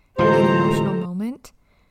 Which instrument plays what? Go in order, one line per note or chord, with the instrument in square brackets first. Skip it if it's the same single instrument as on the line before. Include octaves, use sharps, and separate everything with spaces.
[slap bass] D1 E3 [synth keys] G#3 F4 [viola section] G4 A4 A#5 [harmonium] C5